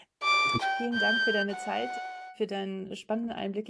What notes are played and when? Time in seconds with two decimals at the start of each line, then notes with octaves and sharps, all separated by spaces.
0.24 D6
0.62 G5
0.93 G6
1.51 F#5